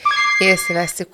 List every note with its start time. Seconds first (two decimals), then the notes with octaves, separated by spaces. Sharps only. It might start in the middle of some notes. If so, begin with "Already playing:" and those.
0.05 D6
0.11 G#6
0.16 C7